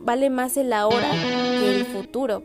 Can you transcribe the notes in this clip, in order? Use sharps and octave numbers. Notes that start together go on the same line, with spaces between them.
G#3
D4
E3
B3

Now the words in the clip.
vale más el ahora que el futuro,